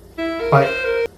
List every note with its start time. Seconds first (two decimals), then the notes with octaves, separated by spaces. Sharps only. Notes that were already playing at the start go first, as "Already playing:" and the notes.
0.18 E4
0.41 A#4
0.62 C5
0.85 A#4